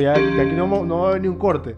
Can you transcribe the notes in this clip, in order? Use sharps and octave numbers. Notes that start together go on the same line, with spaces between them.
D#3 F3 C#4 G4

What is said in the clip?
Ya de aquí no, no va a haber ni un corte.